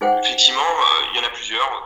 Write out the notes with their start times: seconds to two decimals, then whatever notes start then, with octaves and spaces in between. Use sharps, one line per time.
0.01 D#4 G#4 C5 F#5 G5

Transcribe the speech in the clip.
effectivement, il y en a plusieurs.